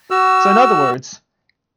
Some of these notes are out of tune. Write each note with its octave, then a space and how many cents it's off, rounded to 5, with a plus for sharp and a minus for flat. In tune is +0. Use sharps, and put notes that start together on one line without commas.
F#4 +20 E6 +20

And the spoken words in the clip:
So, in other words,